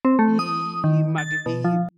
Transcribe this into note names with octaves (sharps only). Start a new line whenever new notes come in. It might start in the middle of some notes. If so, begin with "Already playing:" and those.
C4
A3
D#6
D#3
A6
B2
F3